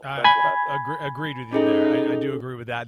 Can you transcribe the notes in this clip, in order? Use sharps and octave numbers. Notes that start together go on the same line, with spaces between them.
G#5 B5 G#6
C#4 D#4 G#4 A4